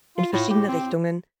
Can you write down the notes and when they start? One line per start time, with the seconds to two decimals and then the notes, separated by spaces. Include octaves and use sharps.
0.17 F4
0.32 A2
0.51 G4
0.68 C4